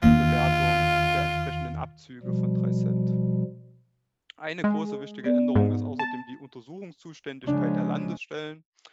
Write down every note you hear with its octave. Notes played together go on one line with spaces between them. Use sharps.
E2 D#3 A#3 D4 F4
B2 F3 G3
G#3
B3 D5
G#2
A5
C#3 F3 G#3 D4